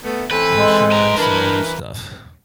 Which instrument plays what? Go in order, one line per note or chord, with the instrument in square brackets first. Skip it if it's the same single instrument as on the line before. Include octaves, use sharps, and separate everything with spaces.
[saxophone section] A3 B3
[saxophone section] E3 C4 A4 [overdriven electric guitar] B4
[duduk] G#3
[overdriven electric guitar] B4 A#5
[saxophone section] E3 B4 [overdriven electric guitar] D4 B5 [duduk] A#4